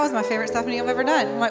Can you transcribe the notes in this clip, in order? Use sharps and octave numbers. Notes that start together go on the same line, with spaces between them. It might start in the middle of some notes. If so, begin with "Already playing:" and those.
G3
B4
D3
E2
E2
C4
C#3